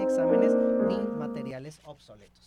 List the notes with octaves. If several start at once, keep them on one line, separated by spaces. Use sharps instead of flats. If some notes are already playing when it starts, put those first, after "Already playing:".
Already playing: C4 D#4
D#4
A#3 D4
G#3
A#3